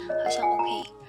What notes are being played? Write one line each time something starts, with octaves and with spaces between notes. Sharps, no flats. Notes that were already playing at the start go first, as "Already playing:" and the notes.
Already playing: F4
C#5 D#5
A#4 F#5
F4 G#5
F4 A#5